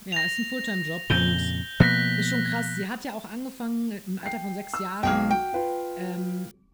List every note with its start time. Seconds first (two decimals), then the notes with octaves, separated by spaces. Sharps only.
0.12 A#6 F7
1.10 F2 A#2 C#3 G6 G7
1.80 B2 F3 A#3 F#6 A#6 B6
4.23 G5 C7
4.74 E6
5.03 B1 A#3 G#4 G5 F6
5.31 F#4 G5
5.53 F4 B4 F5